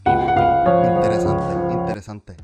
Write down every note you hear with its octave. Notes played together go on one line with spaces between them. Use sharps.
C#2 F#5
F#5
C#2 F5
F3 C#5
F3
C#2
F3